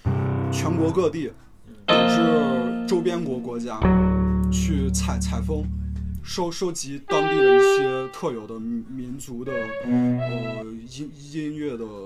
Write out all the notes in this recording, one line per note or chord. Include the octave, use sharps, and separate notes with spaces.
G2 C3 G3
F3 A#3 F4 A4 D#5
D1 F#3
G4
C#5
B2
E5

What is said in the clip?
全国各地。乃至周边国国家，去采采风，收收集当地的一些特有的民族的，呃音音乐的